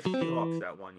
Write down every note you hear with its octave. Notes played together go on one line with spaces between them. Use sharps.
F#3
C4
E3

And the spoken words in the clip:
Seahawks that one